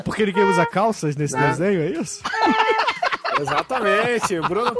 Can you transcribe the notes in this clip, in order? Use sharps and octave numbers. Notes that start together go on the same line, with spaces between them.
A#4
A4
A4
D#5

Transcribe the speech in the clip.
porque ninguém usa calças nesse Né? desenho, é isso? Exatamente, o Bruno